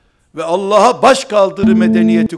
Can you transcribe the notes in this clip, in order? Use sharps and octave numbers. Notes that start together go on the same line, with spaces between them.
A3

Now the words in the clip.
ve Allah'a baş kaldırı medeniyeti